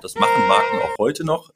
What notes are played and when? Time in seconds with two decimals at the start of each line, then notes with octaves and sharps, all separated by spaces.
0.18 A#4 C5